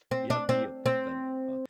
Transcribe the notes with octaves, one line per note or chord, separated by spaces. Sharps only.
C4
D4
C4
C4